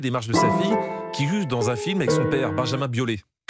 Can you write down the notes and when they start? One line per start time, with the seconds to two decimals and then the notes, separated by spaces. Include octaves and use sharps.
0.33 E3 F3 G3 F4 E5 B5
0.70 A4 C5 A5
1.61 G#4
2.07 D#3 A#4 B4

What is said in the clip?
des marches de sa fille, qui joue dans un film avec son père, Benjamin Biolay.